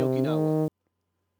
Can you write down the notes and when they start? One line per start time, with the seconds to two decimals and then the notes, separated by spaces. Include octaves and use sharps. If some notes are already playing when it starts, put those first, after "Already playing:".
Already playing: C3
0.26 D#3